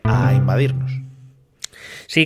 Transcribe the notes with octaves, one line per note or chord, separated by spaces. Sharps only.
A2
B2
C3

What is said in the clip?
a invadirnos. Sí,